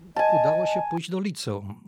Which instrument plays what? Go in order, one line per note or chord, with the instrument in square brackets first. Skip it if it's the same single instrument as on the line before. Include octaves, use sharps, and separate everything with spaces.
[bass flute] D#5 [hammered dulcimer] G#5 A5